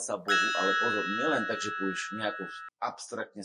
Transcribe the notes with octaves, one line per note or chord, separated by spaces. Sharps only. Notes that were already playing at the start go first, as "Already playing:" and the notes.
E6 F#6 G#6 A#6 E7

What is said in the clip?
sa Bohu, ale pozor, nielen tak, že povieš nejako abstraktne